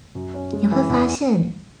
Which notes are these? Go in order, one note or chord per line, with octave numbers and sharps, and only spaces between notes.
F#2
C#4
G#3
E3
E2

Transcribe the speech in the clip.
你会发现，